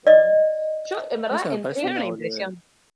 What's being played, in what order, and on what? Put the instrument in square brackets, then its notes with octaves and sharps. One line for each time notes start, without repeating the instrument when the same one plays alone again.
[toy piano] D5 D#5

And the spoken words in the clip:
No. Yo, en verdad, entré- una impresión.